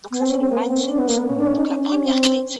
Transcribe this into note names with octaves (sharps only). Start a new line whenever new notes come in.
B3
C4
C#4
C4
A#3
B3
C4
C#4
D4
B3
A#3
B3
C#4
D4
C#4
D#4
C#4
D4
C#4
C4